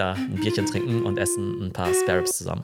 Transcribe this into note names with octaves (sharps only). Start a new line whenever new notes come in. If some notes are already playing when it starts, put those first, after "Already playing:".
C4
D#4
F4
D#4
F4
F4
F#4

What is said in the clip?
da ein Bierchen trinken und essen ein paar Spare Ribs zusammen.